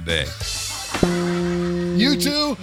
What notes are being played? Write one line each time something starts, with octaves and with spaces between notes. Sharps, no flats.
F3